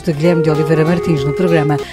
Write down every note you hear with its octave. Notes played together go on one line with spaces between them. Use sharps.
A#4
G#4
F#4
G#4